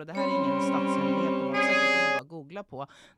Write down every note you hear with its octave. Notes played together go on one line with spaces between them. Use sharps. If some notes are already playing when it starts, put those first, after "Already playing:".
G3 C4 C#4 C#5 B5 C6
G#4 C#5 D5